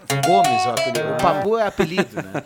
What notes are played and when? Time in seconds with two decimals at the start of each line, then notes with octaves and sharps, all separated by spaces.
0.10 C#3
0.23 F5
0.44 F#4
0.77 E4
0.95 D#3
1.19 G3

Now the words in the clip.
Gomes é o apelido. Ah. O Papu é apelido, né?